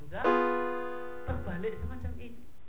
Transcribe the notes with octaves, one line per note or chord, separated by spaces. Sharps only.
B3 F4 G#4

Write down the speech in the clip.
bisa terbalik semacam ini?